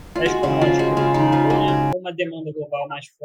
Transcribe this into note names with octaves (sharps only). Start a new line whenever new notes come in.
F4
G#3 F#4
C#3 F#4
F3 F4
G#3 F#4
C#3 F4
C#3 D#4
F3 F4
G#3 F#4
C#3